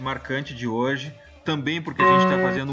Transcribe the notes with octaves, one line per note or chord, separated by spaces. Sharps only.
F#3 C6 A#6 E7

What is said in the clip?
marcante de hoje. Também porque a gente está fazendo